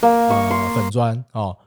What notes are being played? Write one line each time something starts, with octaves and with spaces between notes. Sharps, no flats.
A#3
C#6
C6